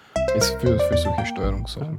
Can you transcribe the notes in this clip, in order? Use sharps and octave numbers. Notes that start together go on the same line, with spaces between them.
C2 E5
C5
C2 A#4
E2 C5
D5
E2 D5
A5
A#3 G5
A1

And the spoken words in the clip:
Ist für, für solche Steuerungssachen Ja.